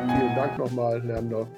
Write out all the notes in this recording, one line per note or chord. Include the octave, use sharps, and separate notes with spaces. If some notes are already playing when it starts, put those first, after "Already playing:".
Already playing: B2 F#3 B3 D#5 F#5
G#5